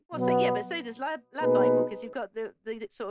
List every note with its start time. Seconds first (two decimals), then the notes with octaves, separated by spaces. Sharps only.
0.14 B2 F#3 B3
1.39 B2 A#3 D#4 G#4 B4